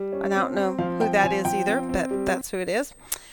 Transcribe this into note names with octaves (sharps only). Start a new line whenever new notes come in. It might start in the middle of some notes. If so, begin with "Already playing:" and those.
Already playing: G3
C#4
C4
C4
F3 F5
C4 G5
F3 G#5
F3 G5
C4
C4
G3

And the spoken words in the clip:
I don't know who that is either, but that's who it is.